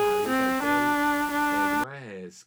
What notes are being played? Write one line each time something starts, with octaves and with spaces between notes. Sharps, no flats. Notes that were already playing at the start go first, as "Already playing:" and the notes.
Already playing: G#4
C4
D4
D4